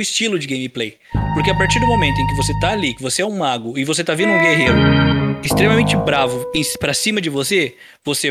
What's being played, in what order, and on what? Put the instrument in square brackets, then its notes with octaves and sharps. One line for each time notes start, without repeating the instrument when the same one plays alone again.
[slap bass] G#1 F#2 [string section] A#5
[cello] E4
[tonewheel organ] E2 A#4 G6 [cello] C#3 G#3
[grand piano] G#1
B4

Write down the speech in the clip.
estilo de gameplay. Porque a partir do momento em que você tá ali, que você é um mago e você tá vindo um guerreiro extremamente bravo para cima de você, você